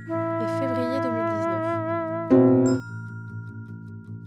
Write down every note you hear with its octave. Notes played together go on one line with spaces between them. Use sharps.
E4
B2 C4